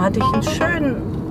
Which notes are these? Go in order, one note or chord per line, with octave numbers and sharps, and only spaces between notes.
C4
C#4
D#4
C#4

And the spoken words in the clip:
hatte ich einen schönen